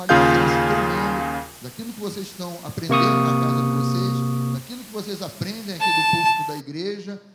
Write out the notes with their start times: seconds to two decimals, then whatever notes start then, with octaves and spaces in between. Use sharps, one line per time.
0.09 D#2 C#3 F4 G#4 F5 G6
2.89 C3 A#3 C#6 D#6
5.80 A5